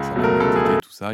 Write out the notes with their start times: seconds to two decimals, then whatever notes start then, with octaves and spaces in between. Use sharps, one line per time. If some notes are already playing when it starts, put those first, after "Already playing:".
Already playing: C#2
0.16 B2 F#3 A3
0.24 A#4
0.40 C#2 A4
0.56 G#4
0.65 A3